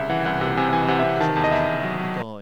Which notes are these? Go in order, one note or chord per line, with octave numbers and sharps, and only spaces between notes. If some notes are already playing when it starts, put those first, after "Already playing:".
Already playing: C2 C#3 E5
E3 F#5
C2 F#5
C3 F#5
C3 G#5
E3 G#5
C3 F#5
E5
C3
F#5
D#3 A5
E2 A5
D#5
E2 E5
E2
F#3
F#3